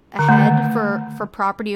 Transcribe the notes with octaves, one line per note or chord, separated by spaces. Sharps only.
D3
A3
D#3